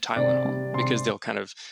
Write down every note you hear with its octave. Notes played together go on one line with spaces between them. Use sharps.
C3 D5
G3
C3 C6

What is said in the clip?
Tylenol because they'll kind of